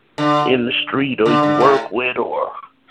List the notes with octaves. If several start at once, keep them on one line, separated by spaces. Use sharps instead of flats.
D3
D3
D3
A2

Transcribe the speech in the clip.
in the street or you work with or